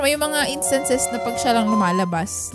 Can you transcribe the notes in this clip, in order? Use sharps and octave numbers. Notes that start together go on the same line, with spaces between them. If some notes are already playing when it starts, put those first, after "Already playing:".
F#3
F5
C6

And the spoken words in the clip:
may mga instances na pag siya lang lumalabas,